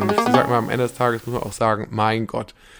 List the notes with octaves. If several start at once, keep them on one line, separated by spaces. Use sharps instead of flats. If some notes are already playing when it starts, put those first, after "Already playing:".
F#3
G#3
A#3
B3
C#4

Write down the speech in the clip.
Und ich sag mal, am Ende des Tages muss man auch sagen, mein Gott.